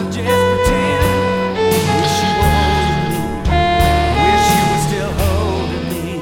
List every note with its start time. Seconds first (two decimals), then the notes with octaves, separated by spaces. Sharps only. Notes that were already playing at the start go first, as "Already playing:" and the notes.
0.26 B4
0.59 B4
1.56 A4
1.89 G#4
3.50 F4
4.14 G#4